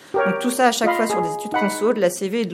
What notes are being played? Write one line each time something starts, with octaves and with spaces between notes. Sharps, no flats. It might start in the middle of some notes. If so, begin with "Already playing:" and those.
G4 A#4 C#5
F4 D#5 F5 B5
G#4
D#4 F#5 B5